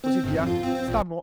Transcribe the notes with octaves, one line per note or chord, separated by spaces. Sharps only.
C4
G1
F2
F4
C4
C4
A#1